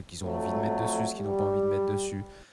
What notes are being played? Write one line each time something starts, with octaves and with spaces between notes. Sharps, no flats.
F2 F#3 A3
G3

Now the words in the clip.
qu'ils ont envie de mettre dessus, ce qu'ils n'ont pas envie de mettre dessus,